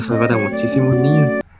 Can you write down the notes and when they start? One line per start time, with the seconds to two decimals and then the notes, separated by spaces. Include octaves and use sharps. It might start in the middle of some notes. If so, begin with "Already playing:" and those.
Already playing: A3
0.11 C4 D#5
0.32 F#3 C#5
0.52 A3 D5
0.72 C#4
0.93 F#4
1.12 A3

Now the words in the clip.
salvar a muchísimos niños,